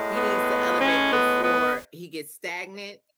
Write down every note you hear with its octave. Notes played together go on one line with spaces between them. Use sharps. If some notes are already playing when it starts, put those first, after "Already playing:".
Already playing: A2 G#3
B3
C#4
B3
B3